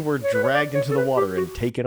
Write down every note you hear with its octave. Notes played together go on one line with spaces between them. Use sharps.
C#5
B4
C#5
D5
C#5
A4
B4
G4
F#4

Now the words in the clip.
were dragged into the water and taken